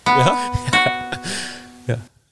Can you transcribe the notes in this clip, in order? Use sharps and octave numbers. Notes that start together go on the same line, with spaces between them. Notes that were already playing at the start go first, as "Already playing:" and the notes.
B3
F#4